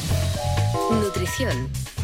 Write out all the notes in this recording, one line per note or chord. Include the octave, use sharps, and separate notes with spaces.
D#5 E5
D5 F#5 G#5
E4 G4 B4 F5 G#5 C6
D#5 E6
B5 A#6